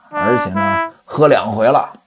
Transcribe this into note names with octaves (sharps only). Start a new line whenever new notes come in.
D4
E4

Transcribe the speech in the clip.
而且呢喝两回了，